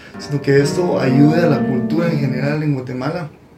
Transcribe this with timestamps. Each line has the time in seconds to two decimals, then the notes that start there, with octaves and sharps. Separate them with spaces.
0.14 G2
0.60 D#3 F#3
1.05 A#2
1.51 A3 D4
1.97 D3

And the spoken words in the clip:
sino que esto ayude a la cultura en general en Guatemala.